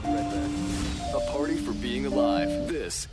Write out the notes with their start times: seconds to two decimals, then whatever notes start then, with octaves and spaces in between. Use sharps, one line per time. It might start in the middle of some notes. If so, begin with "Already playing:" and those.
0.04 D4 F5
0.31 D4
0.56 F#3
0.82 B3
1.00 F5
1.08 B3 D5
1.34 D4
1.60 G#3
1.86 G#3
2.11 D4 D5
2.21 F5
2.33 F3 D5